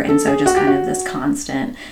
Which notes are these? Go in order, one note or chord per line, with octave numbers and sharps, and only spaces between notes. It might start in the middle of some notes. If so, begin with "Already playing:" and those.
A4
G#4
F#4
G4
F#4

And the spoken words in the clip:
And so just kind of this constant